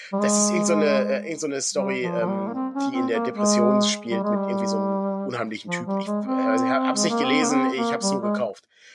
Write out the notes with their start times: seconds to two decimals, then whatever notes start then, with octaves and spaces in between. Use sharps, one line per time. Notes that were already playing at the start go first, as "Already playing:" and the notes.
0.13 G3
0.19 G#3
1.75 G3
2.02 F3
2.21 F3
2.28 G3
2.48 A#3
2.54 C4
2.74 C#4
2.93 C4
3.13 A#3
3.32 G#3
4.10 G3
4.23 G#3
4.36 G3
5.67 F3
5.86 G3
6.06 G#3
6.25 C4
6.95 G#3
7.09 A#3
7.24 C4
7.42 A#3
7.50 C4
7.75 A#3
8.02 G3
8.21 G#3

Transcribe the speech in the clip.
Das ist irgend so eine, äh, irgend so eine Story, ähm, die in der Depression spielt mit irgendwie so einem unheimlichen Typen. Ich äh, hab's nicht gelesen, ich hab's nur gekauft.